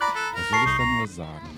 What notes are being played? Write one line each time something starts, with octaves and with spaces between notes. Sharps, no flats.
D5 A#5 B5 F#6
A4
A#4
A5 C#6 C7
C2 D#4
A#5